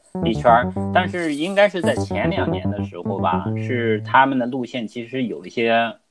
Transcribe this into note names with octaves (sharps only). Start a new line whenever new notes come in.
F#3
E2 E3
D2 D3
E2 E3
F#2 F#3
G2 G3
A2 A3
G2 G3
F#2 F#3
E2 E3
F#2 F#3
E3
F#2 F#3
G2 G3
G2 G3
A2 A3
G2 G3
F#2 F#3
A2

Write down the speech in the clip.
一圈儿。但是应该是在前两年的时候吧，是他们的路线其实有一些